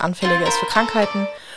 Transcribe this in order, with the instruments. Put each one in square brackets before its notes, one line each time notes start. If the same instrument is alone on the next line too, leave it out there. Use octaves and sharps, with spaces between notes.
[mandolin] C4 F4
A#4 C5 B5
A4 A#5
D5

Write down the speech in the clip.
anfälliger ist für Krankheiten.